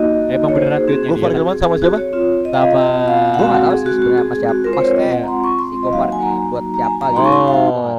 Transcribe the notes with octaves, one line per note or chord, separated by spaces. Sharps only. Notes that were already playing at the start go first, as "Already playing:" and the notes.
Already playing: A#3 D#4 F#4 D#5
C#5
C5
C5
G#4
C4 F#4 G#4
G#4
G#4
F#4
G#4
G#4
G#4
F#4
C#5
C4 F4
D#5
F5
D#5
F5
F#5
G#3 C4 F#4 F5
F#4
G#4
F#4
F#4
G#4
G#4
F#4
G#3 C4 F4 A#4
C5
C#5
D#5
F#5
A#5
C6
C#6
C6
D#5
F#3 A#3 D#4 F#4 F5
F#5
G#5
A#5
A#5
G#5
A#5
G#3 D#4 F#4 C6
C#6
C6
F5